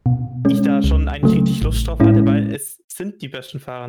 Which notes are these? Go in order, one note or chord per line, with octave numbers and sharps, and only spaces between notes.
B2
G#3 C#4
C#2
C#3 F#3 A3
A1
A2 G#3 C#4 E4